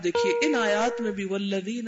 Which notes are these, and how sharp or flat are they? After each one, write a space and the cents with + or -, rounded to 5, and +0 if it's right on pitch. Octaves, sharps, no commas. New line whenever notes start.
A#4 +25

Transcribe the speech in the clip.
دیکھیے، ان آیات میں بھی ولدین